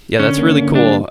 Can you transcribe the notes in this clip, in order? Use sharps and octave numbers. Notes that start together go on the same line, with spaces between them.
D3 C#4
A#3
D3
G3 D4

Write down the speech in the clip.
Yeah, that's really cool.